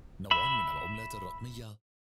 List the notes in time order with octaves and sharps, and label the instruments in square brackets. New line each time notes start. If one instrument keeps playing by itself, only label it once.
[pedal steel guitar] E5 B5